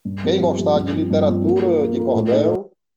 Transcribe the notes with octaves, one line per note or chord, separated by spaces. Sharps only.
G2
F3 C4 G4
G2
F3 C4 G4
G2
F3 C4
G2
F3 C4
A#3
F4 A#4
A#3
F4 A#4
A2
A3 D#4 A4 D#5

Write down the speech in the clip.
quem gostar de literatura de cordel